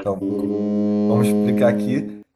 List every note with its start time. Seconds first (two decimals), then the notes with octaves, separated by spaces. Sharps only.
0.21 G2
0.30 G#2
0.38 G2
0.49 G#2